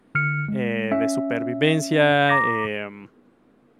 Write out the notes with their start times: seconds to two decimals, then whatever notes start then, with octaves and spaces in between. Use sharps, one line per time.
0.15 D3 F6 C#7
0.48 G#3
0.91 C#4 E5
2.29 A#5 D6 A#6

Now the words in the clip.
eh, de supervivencia, em,